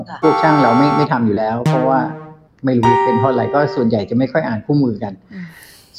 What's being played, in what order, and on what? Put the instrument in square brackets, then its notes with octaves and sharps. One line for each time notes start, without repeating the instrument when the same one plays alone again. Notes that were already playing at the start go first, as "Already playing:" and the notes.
[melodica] G4 A4 F5 C#6
[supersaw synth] D#3
[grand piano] G4 A#5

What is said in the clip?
พวกช่างเราไม่ไม่ทำอยู่แล้ว เพราะว่าไม่รู้เป็นเพราะอะไรก็ส่วนใหญ่จะไม่ค่อยอ่านคู่มือกัน